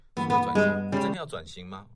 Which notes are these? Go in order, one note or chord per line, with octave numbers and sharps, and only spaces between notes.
G2 E3 A#3 B3
B3
G2 G3 G#3 B3
C#3 G3 G#3 C#4 G#4 C#5